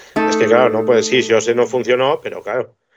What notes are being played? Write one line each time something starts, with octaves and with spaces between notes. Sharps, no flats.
A3 D#4 A4